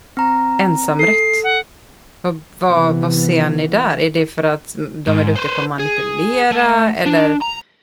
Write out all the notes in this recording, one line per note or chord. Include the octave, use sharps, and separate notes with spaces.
C4 A#5
A4 C7
F#5
C3 E3 B3
G#2
B4 C5
G#4
A3
D4
A#5